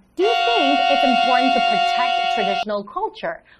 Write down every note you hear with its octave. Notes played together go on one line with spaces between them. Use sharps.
F#4 F5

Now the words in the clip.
do you think it's important to protect traditional culture?